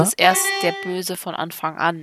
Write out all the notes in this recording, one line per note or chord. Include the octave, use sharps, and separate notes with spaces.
F#4
G4
G4